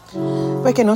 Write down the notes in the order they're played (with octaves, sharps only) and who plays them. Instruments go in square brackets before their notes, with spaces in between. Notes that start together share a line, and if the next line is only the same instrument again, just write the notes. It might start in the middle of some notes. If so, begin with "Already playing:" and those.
[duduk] C#3 [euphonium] F#3 [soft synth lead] E4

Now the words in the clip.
pues que no